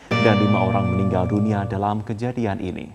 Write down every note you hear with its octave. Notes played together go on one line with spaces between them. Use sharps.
A#2 D5